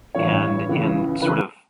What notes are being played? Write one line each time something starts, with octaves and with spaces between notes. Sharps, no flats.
A1 G2 E3 C#5
C#2 C#3 E3
C#3 E3 B4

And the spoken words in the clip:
and in sort of